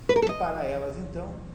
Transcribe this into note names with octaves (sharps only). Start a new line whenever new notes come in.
B4
A#4
A4
D#5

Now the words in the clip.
E para elas, então,